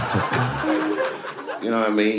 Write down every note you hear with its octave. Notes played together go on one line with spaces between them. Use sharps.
C6
B2
C#2
D#4
C5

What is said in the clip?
You know what I mean?